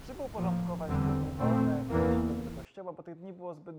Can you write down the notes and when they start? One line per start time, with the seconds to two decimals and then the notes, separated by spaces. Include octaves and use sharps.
0.36 A2 F3 A#3
0.87 E2 D3 G3 C4
1.39 A#2 A3 C4
1.90 E2 E3 A#3